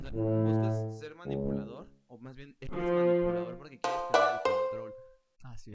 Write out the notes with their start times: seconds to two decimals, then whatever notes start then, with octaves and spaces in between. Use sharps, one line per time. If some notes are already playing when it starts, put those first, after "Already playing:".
0.14 A2
1.25 C#2
2.73 F3
3.84 F3
4.14 D5 E5 F#5
4.45 C5